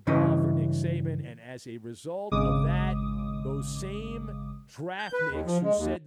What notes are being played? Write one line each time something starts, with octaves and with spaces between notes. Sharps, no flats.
G2 C#3 E3 C#4 E4 D#5
G#1 C#3 G#3 D6 D#6
G6
B4
D#2
F3
G#3
D#2